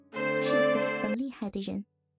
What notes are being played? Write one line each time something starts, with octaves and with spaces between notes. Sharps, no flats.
D3 A3 C4 C5
D5
C5